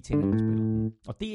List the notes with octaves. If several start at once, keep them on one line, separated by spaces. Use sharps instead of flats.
D3
G2
A2